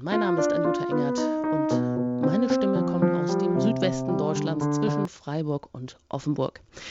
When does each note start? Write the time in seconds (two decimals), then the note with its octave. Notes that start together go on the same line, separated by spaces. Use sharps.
0.12 F4
0.38 D4
0.64 F4
0.91 B3
1.18 D#4
1.44 D#4
1.70 B2
1.97 B2
2.23 C4
2.50 C4
2.75 F3
3.02 F3
3.29 G3
3.55 C3
3.82 C3
4.08 G3
4.35 D3
4.61 D3
4.87 D3